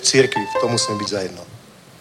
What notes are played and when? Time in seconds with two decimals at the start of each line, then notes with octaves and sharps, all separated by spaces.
0.19 A6
0.36 A5
0.55 C5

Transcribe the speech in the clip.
církvi, v tom musíme byť za jedno.